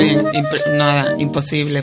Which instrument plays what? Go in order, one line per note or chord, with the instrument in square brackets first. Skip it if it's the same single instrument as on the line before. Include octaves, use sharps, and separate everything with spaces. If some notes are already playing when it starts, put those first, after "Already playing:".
Already playing: [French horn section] D3 G#3 D#4
[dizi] D5
D#5
F5
D#5
D5
[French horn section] G3 A#3 D#4 [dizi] D5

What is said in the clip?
Sí, nada, imposible.